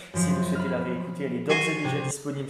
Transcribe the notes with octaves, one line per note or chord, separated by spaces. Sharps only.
F#2 F3
B5 F6
F#4 G#5 C6
C3